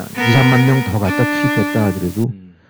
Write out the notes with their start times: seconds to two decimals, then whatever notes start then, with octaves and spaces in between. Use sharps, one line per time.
0.15 B3 A#4
1.05 D4